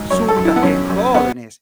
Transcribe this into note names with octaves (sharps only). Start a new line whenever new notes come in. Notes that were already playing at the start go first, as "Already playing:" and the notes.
Already playing: G#2 F#3
F#2 C#5
A4
F#2
E4
B3
F#2 C#4
F#2
B3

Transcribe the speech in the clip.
súbitas en jóvenes,